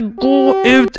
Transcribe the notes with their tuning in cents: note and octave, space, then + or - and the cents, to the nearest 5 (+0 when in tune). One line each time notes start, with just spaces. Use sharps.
G4 -30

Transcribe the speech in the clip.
gå ut